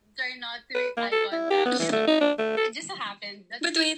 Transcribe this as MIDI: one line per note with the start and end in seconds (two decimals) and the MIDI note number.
0.75 0.89 71
0.97 1.07 58
1.12 1.25 69
1.32 1.47 64
1.50 1.65 67
1.66 1.76 59
1.79 1.90 52
1.92 2.07 57
2.07 2.17 63
2.21 2.32 62
2.39 2.54 57
2.57 2.67 69